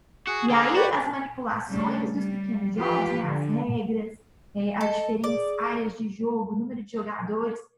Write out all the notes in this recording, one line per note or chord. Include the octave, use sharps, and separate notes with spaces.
F#4 G#4
D3
F#4 G4 B4 D5
C#3 G3 A3 C#4 D4
G3
E3 F3 F4 G4 B4
D3
A4 D#5
G#4 D5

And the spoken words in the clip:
E aí as manipulações dos pequenos jogos, né, as regras, é, as diferentes áreas de jogo, número de jogadores,